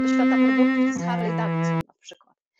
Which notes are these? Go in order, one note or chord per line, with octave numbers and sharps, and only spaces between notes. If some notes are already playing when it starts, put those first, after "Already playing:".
Already playing: C4
F3
E3